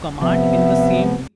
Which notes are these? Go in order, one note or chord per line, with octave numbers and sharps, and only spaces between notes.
C3 F3 B3 E5